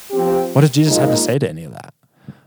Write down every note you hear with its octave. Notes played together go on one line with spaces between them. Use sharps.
F3 C4 G4
A#2 F3 G#3 D#4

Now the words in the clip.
What does jesus have to say to any of that